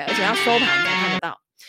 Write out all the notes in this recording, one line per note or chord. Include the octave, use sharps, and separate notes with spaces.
D#4 A4
G4 F#5
D3
F4
F#3 C#5